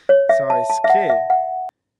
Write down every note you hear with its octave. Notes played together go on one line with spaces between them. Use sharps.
C#5
E5
A5
A5
E5
F#5
E5
F#5